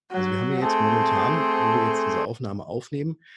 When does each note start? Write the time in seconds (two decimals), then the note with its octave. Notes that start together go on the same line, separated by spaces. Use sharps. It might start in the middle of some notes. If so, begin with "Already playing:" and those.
0.12 F#3
0.61 A3 C4 G#4 A4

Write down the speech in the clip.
Also wir haben ja jetzt momentan, wo wir jetzt diese Aufnahme aufnehmen,